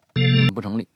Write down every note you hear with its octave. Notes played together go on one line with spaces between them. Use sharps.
C3 F3 A#3 A4